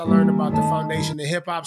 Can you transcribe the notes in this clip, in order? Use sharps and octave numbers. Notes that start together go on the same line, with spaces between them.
E3 G3 A#3 E4 F4
D#3 A3 D#5 A5
D#3 E4 A#4